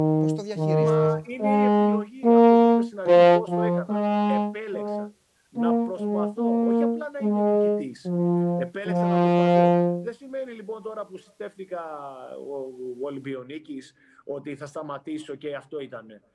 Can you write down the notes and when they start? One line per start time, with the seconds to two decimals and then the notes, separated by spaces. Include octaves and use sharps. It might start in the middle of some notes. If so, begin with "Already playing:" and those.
Already playing: D#3
0.57 D#3
1.41 G#3
2.24 A#3
3.06 F3
3.48 F3
3.90 G#3
4.73 G#3
5.56 A#3
5.98 G#3
6.39 A#3
7.21 G#3
8.06 F3
8.88 F3